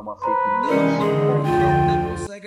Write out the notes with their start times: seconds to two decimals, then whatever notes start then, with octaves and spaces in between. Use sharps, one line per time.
0.22 B4 C5 A#5 C6
0.69 C3 E3 G#3 C#4 D#4 A#4 D5 C#7
1.00 D3 D#3 G#4 D#5 C6
1.45 F1 D2 D3 F4 G5